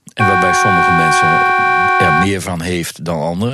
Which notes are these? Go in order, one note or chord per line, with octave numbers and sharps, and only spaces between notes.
F#4 G5